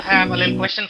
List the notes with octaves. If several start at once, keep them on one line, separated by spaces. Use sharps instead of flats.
F#3 B3 D4
B2
F#3 B3 D4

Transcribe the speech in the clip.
have a little question